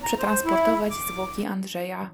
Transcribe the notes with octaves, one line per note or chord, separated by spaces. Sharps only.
A#5
C5
E4
D6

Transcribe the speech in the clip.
przetransportować zwłoki Andrzeja